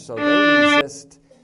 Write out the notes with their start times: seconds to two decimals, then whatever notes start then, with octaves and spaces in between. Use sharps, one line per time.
0.19 D4